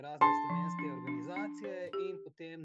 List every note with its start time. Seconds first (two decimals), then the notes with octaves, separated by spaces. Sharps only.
0.21 D4 A5 C6
0.50 F3
0.79 D4
1.07 D4
1.36 D4
1.64 C5
1.93 G4